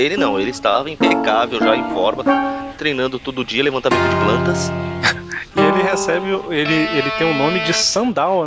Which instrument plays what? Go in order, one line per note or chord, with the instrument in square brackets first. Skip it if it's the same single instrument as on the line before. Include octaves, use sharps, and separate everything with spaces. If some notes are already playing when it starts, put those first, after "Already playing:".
[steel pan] C#4
A#3 C#4 E4 A4
A#3 D4 E4 F5
D#4
C#4 C#5 G5
[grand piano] F#2 [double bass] C#3 F3 [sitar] F4 [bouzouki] G4 D#5 A#5
[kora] G3 G#3
[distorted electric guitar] A4 E5